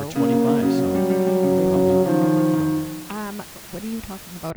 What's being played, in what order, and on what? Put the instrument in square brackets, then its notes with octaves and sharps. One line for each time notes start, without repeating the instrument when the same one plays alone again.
[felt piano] C#3 [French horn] A#3
[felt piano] C#3
C#3
[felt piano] C#3 [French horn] F#3
[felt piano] C#3
G3
G3
G3
C#3
E3
C#3
C#3
[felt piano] D#3 [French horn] F3
[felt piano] D#3
D#3
D#3